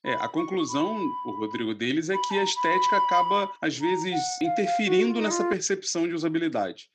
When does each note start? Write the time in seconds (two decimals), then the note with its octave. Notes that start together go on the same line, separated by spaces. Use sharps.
0.05 B5
0.37 C#6
0.68 B5
2.13 B5
2.30 G#5
2.35 A#5
2.55 B5
3.81 A#5
4.11 F#5
4.43 F5
4.64 F5
4.85 F#4
5.06 F4
5.18 D#4
5.30 F4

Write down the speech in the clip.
É, a conclusão, o Rodrigo, deles é que a estética acaba, às vezes, interferindo nessa percepção de usabilidade.